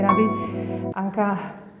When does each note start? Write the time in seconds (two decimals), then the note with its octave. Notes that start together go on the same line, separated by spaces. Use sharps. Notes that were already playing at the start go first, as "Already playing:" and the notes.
Already playing: G#2 F#3 B3 E4
0.09 C#6
0.47 G#2 F#3 B3 E4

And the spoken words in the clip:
rady. Anka,